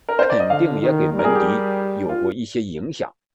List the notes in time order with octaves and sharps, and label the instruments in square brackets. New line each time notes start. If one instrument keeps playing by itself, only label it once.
[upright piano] A#4
C5
D5
D#5
[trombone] D3 [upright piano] F5
[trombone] D#3
G3
[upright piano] A#4
G#4
G4
F4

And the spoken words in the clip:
肯定也给门迪有过一些影响。